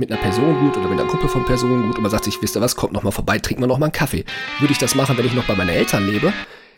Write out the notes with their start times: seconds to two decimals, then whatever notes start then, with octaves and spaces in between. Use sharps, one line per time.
0.13 F4 F#4 G#4
4.29 C4
4.49 D4
4.66 B3
4.84 D#4
5.08 C3
5.22 E3
5.42 G#4
5.73 F#4
5.92 D#5
6.14 C3
6.27 G2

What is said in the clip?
mit einer Person gut oder mit einer Gruppe von Personen gut und man sagt sich, wisst ihr was, kommt noch mal vorbei, trinken wir noch mal einen Kaffee. Würde ich das machen, wenn ich noch bei meinen Eltern lebe?